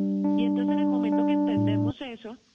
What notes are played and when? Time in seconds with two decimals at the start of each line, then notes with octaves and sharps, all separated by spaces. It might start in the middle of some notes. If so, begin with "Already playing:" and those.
Already playing: G3 D4
0.24 D4
0.68 D4
1.12 D4
1.57 A2